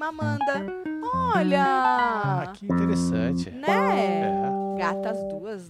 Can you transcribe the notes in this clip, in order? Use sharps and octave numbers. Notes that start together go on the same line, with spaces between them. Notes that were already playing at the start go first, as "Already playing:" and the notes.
A2
G#5
G3
F#4
D#4
F2
F#3
F#4
A5
B5
C#3
F2
G3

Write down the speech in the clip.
Amanda. Olha! Ah, que interessante. Né? É, Gatas duas,